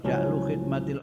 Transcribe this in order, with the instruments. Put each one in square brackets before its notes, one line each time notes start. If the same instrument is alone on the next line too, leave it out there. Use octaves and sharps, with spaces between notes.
[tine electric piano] C#2 A2 F3 F#3 C#4